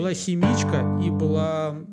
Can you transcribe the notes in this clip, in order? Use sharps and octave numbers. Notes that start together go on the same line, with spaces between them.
G2 D3